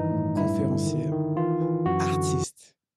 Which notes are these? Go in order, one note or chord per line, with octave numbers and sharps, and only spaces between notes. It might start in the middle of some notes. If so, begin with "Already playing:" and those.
Already playing: G2 D#3 E3 D#4
A2
G2 E4
D3
D#3
D#3
E3 F4
E3
F#2 F#4
D3